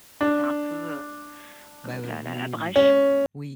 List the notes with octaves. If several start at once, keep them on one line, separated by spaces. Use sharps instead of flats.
D4
C#4